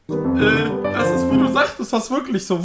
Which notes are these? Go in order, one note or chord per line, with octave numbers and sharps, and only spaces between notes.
D#3 G3 B3
F2
C3 D#3 G3 C4
D3
G3 B3
G2 D5
D3 F3 C5
F2
C3 F3 G#3 C4